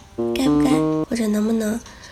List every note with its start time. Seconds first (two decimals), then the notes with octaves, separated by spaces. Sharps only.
0.18 A#2
0.45 D3
0.70 D3
0.74 D#3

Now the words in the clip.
该不该或者能不能